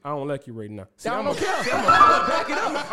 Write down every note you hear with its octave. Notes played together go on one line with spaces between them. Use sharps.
E6
G#6
D6
E6